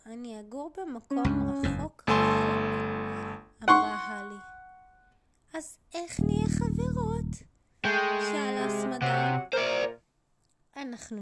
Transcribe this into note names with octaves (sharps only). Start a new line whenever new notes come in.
C#4
C#2 G2
F#1 E2 G#2
G1 A3 A4 G#5 A5 C6
F#5 C6 C#6
D#1
G#3 A3 G5
C3
C3 F#3 G4 F#5
A#2 A#4 C5 D5